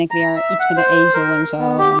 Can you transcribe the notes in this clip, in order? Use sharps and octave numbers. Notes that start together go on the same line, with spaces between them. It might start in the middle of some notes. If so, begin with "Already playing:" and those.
A#5
E5
F#5
C5
A#4
B3
G4